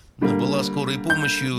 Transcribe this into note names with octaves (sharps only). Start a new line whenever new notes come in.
D3 G3 A#3
G6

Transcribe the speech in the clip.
была скорой помощью.